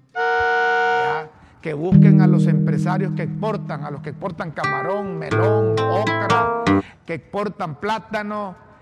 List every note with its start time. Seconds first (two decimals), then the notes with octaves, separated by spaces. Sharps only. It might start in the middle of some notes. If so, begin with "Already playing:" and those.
0.17 A#4 F#5
1.92 D#3 G3
4.64 G4
5.31 A2
5.77 C4
6.07 E4
6.30 A#3
6.67 G2